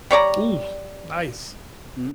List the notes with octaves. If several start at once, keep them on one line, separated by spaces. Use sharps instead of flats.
G3 C#5 D5 A#5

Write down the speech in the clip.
Oh, nice. Mm.